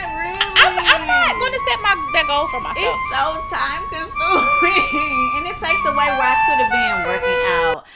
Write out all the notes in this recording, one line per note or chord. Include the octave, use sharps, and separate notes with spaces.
A5
B5
A#5
B5
C6
C#6
C#6
C#6
D6
D6
C#6
C6
C#6
C6
D6
C#6
C#6
D6
D6
C#6
C#6
G5
A5
F#5
F5
B4
B4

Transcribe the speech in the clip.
Really. I'm, I'm not going to set my that goal for myself. It's so time consuming. and it takes away where I could have been working out.